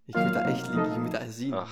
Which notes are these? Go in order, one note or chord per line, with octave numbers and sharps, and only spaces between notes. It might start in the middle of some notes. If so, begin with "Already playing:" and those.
D#3 F#3 A#3 F4 F5
C3 F#3 A#3 D#4
A#2 F3 A3 D#4 A4 D#5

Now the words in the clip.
Ik moet dat echt linken, je moet dat zien, Ach.